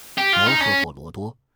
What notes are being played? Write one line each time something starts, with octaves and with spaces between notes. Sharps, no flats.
G4
F4
D#4
C#4